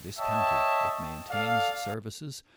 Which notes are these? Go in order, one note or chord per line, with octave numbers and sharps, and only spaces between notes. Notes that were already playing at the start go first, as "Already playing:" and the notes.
C#5 D#5 E5 G5 A5
A4 D5 F5